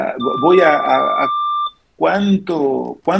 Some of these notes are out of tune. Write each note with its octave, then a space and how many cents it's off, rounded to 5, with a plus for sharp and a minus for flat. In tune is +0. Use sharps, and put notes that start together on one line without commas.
D6 +10
D6 +15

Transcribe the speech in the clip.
voy a, cuánto,